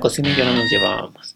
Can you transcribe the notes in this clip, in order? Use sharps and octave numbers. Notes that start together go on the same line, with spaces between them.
F#2
A#5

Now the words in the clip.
cocina y yo no nos llevábamos,